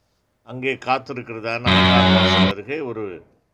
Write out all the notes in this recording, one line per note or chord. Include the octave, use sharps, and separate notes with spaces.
F#2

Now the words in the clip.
அங்கே காத்திருக்கிறதான அலங்கார வாசல் அருகே ஒரு